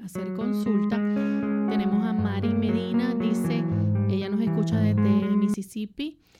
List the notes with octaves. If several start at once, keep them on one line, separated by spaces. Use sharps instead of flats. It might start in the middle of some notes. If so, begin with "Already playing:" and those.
F#3
G#3
G#3
G#3
C#4
G#3
F#4
F#3
G2
A#3
F#3
A#3
F#3
E3
G#2
G3
G3
E3
G#2
G#3
G#3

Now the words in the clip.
hacer consulta. Tenemos a Mari Medina, dice, ella nos escucha desde Mississippi